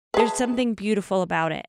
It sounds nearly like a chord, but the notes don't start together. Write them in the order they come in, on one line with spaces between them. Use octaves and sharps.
B4 G#4 A5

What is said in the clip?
There's something beautiful about it.